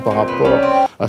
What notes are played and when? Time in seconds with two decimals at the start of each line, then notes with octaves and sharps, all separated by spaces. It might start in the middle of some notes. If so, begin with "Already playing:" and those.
Already playing: C4
0.11 A#2
0.28 B3
0.44 G3 C#4
0.63 C4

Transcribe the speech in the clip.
par rapport à